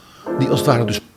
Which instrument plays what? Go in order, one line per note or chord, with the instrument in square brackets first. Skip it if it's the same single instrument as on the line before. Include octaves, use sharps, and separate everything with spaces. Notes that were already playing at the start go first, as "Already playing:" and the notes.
[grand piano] F3 B3 D4 A4 C5 [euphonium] G#3